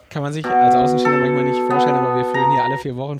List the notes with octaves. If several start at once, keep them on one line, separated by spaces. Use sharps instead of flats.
B2
A4
B3
A#5